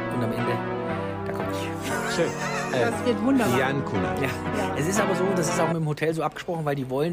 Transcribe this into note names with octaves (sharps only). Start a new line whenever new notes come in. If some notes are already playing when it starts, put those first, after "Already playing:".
Already playing: A#2 F#3 B3 E4
A#2 F#3 B3 E4
G2 E3 G3
G2 E3 G3
D3 F#3 A#3
D3 F#3 A#3
G2 E3 G#3
G2 E3 G#3
F#2 D#3 F#3 B3
F#2 D#3 F#3 B3
C3 F3 A3 C#4 E4
C3 F3 A3 C#4 E4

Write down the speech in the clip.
Und am Ende, da komme ich. Schön. Das wird wunderbar. Jan Kunert. Ja. Ja. Es ist aber so, das ist auch mit dem Hotel so abgesprochen, weil die wollen,